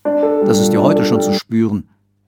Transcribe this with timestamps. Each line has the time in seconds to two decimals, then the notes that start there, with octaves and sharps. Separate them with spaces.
0.05 D4
0.23 A4
0.41 G3
0.59 A#2
0.77 D4
0.96 A4
1.13 G3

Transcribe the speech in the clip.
Das ist ja heute schon zu spüren.